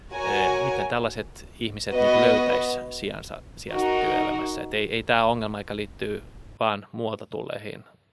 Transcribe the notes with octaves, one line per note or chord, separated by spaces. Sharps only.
F#4 A#4 C#5 G#5
B3 F#4 B4 D#5
D#4 F#4 A#4